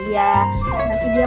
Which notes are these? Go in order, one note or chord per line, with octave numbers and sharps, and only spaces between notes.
A5
A#5
D6
F5
E5